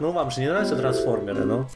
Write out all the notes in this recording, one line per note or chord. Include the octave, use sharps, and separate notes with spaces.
F5
G3 B3 F4 G4 C#5 D#5
E4 F#4 G4 A4 C5 E5
C4 C#4 G4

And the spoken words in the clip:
Ну, вам же не нравятся трансформеры, ну?